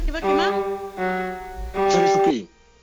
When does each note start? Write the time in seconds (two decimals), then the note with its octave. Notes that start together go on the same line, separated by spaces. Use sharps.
0.22 G3
0.98 F#3
1.75 G3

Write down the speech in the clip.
¿Quién más? ¿Quién más? Sale Chucky.